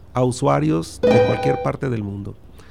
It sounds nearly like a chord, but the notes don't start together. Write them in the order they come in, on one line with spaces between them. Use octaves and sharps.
B4 D#5 G5